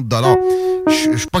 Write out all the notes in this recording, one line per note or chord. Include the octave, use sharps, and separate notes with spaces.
F#4
D#4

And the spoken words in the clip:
de dollars. Je je suis pas